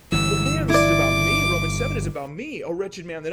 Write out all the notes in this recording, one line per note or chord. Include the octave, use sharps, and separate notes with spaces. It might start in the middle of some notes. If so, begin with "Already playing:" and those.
G1 E3 E6
E4 D5 D6